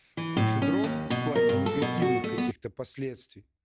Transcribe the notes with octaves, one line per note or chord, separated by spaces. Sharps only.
E3
A2
C#4
D#2
B2
A#4
G2
A4
B2
F#4
A3
B3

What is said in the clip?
кучу дров в плане негативных каких-то последствий,